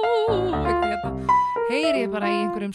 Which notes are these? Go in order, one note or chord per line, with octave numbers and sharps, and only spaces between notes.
F5
A1
D2
F4
F5
C2
B5
A#4
E5
G3
F4